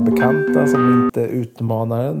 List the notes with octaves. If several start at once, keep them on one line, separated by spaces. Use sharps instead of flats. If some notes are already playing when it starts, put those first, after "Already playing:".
Already playing: A#3
G4
G6
G4
B3 G6
G4
D#6
B3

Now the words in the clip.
bekanta som inte utmanar en.